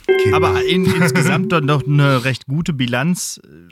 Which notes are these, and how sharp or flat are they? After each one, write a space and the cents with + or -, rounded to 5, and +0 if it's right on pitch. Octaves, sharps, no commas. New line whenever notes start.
F#4 +35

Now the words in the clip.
Kinder. Aber in, insgesamt dann doch eine recht gute Bilanz.